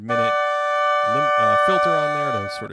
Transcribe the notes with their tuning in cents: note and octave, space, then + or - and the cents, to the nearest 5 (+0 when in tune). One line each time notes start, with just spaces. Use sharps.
D5 +0 F#5 +25